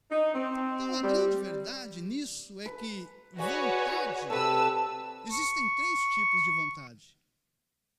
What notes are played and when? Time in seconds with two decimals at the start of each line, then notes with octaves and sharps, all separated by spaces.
0.12 D#4
0.35 C4
1.03 G3
2.66 B4
3.39 F#4 G#4 B4 C#5 D5 C#6
4.30 C3 A4 B4 E6
5.31 C#6